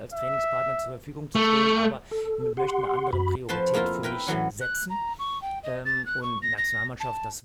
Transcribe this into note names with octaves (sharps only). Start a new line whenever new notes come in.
E5
A3 C#6
A4
G4 F#5 C6
F#2 F#4 B5
F2 F3 B4 C5 A5 C6
F2 A#3 E4 F4 A#4
E4 A#4 B4 G5
A2 E3 F#3 C#4
F#6
A#5
C#6
G5
D#5
A6
F#6
C#6
A#6
A#6
A5